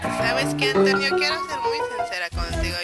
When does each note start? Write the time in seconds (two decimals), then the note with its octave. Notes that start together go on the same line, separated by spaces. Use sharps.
0.04 A#1
0.19 C2
0.40 D3
0.62 G#4
0.75 G3
0.94 F6
1.11 F#4
1.30 C#6
1.51 A#5
1.65 A#4
1.80 B4
1.99 F5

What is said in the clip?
¿Sabes qué, Antonio? Quiero ser muy sincera contigo.